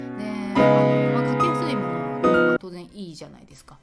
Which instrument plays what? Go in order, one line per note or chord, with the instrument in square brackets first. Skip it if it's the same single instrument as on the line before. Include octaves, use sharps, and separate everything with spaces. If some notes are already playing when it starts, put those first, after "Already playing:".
Already playing: [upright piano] B2 C#4
C#3 G#3 B3 D#4 B5
D#6
F3 B3 D#4 D#6
F6